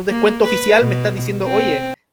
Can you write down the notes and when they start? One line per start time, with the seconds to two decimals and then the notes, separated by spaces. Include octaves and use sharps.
0.10 A#3
0.44 B4
0.79 B2
1.44 C4